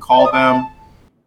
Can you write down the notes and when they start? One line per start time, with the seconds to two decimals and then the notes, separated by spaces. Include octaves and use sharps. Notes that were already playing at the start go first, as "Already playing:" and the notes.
0.11 G5
0.18 D5
0.25 D#6
0.32 A5